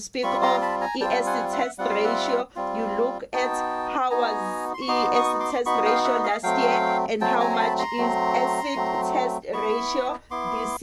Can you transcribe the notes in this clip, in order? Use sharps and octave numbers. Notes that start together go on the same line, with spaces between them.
G3 C4 F4 B5 C#6
A#5 C6
A5 B5
G#5 A#5
G3 C4 F4 G5 A5
F#5 G#5
E5 F#5
G3 C4 F4 F#5
F5
E5 F#5
G3 C4 F4
B3 D#4 F#4 G5 A5
B3 D#4 F#4 G#5 A#5
C6
C#6
B3 D#4 F#4 C6 D6
C#6 D#6
C6 D6
B3 D#4 F#4 B5 C#6
F5 G5
E5 F#5
D#5 F5
F#3 A3 C4 F5 G5
F#3 A3 C4 G5 A5
G#5 A#5
C6
A5 B5
A#5 C6
F#3 A3 C4
F#3 A3 C4
B3 E4 B5 C#6
B3 E4 C6 D6